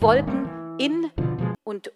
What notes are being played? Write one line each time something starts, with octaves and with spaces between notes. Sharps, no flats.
D#1 D#2 G#2
G3 A3 A#3 C4
E3
B2 D3 F3
B2 F3 F#3 G#3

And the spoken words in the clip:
Wolken in und